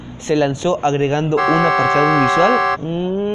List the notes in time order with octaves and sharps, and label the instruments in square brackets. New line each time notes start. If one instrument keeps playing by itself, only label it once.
[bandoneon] G4 C#5 F#5 C6 E6